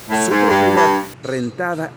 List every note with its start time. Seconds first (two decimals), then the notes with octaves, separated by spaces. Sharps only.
0.09 A2
0.30 G#2
0.48 G2
0.75 G2